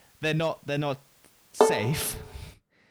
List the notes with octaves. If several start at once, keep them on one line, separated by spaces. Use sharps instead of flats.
A4